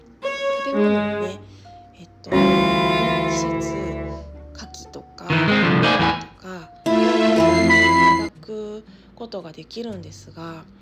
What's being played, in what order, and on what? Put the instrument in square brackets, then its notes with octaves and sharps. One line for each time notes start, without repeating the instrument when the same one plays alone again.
[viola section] C#5
G#3
[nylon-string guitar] D2 F#4 [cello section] E3 [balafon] G3 C#4 C#5 [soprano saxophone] F4
[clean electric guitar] D#3 E3
G#3 C4
C2 D3 F3
D#4 C5 D5 F5 G5 G#5
E2 A2 E3 G#4 G#5
[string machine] A3 F4 E5 [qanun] E4
[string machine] F2 C7 [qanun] E3 E4 B4
[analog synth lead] B5